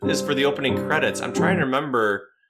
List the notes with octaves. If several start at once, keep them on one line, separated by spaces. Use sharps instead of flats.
G2 G3 C4
G2 G3 C4
G#2 F3 C4 G4